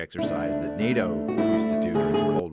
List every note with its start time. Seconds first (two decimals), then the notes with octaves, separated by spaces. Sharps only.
0.18 E4
0.22 D2 D3 A3 D4
0.79 D2 D3 A3
1.28 F#4
1.37 D2 D3 A3 E4
1.94 D2 D3 A3 G#4
2.14 G#4